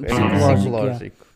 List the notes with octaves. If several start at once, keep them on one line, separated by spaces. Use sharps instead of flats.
B2
G#2
A2
F2
G2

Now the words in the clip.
é Psicológico. psicológico.